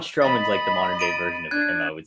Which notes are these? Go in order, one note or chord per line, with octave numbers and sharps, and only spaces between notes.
D#5 B5 A6
A6 D7 D#7
D4 F#6 G#6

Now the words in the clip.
Strowman's like the modern day version of him I would